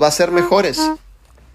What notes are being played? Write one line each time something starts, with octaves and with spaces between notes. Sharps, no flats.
F4
D#4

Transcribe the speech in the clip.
va a hacer mejores.